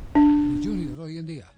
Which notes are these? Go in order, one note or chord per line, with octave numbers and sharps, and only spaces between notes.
D4